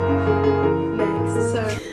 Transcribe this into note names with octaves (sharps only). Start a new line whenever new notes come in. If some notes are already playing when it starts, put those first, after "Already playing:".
Already playing: F#1 F#2 A#4
C#3
F#1 G#4
C#3 G#4
E3 A#4
E3
E3 G#4 B4
G#1
A#3 A#4
D#2